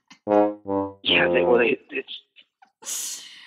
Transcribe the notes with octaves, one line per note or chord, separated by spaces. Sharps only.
G#2
G2
F2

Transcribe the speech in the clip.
Yeah, they, well, they, it's